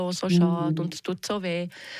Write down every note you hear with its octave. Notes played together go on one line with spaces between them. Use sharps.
F3
D#3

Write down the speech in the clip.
Oh, so schade und es tut so weh.